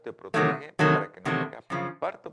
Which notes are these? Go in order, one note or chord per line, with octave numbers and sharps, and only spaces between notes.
E2 C3 D#3 F#3 A3
E2 C3 D#3 F#3 A3
E2 C3 D#3 F#3 A3
F#2 C#3 F3